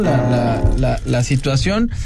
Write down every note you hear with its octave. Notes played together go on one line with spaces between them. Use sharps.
B2 F3 G#3 C#4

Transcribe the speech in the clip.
La, la, la, la situación.